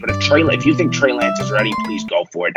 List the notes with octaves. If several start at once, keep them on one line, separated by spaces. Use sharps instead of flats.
G2 D5
D3
B2
B2
E3
D4
G3 E5
C3 D5
A3 B5
C6
A3
B5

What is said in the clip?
But if Trey, if you think Trey Lance is ready, please go for it.